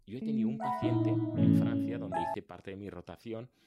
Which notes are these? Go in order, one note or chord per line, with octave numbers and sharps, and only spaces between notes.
A3
E5 F#5 A#5 B5
A#2 D#4 E4
G#2 B2 E3 A3 C#4
C#4
E5 G#5 A5